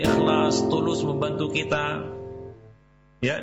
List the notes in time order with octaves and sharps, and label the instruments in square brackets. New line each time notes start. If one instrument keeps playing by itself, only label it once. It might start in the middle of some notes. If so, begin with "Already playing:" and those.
[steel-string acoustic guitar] F2 C3 [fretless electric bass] A2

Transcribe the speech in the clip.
ikhlas, tulus membantu kita, ya